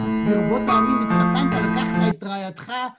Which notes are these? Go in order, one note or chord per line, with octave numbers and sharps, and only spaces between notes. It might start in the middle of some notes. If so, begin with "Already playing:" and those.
Already playing: A2
G#3
A2 C#6 D#6
F3
A2
F3